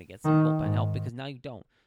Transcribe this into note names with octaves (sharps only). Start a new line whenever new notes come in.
D#3
G#2